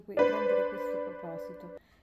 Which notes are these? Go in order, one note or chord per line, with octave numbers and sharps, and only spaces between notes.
D4 B4 C5